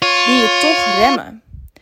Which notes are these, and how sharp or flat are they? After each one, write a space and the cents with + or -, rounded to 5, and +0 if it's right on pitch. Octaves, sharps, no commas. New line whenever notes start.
F4 +20 C#5 +0